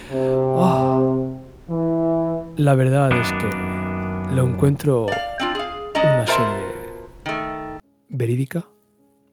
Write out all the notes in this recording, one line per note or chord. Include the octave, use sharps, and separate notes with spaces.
C3
E3
F#2 D#3 A#3 B3 D4
D5 F5
C4 D4 F4
G#4 F5
G#3 C#4 D4 D#5 A#5
B2 F4 A#4 C5 E5 A5
D#3 A3